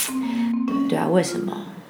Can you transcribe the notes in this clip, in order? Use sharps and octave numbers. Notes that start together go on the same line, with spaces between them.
C4
A#3
A#3
C4
C#4
F4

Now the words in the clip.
对对啊，为什么？